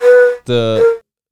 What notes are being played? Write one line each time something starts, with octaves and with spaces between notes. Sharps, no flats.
B4
A#4